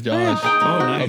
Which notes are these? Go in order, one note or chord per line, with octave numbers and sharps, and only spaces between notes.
D#4 D#5
D#4 G#4 G5
D#4
F#4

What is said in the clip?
Josh Oh, nice.